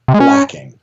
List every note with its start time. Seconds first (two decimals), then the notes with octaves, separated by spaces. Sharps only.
0.08 C3
0.14 G#3
0.20 C#4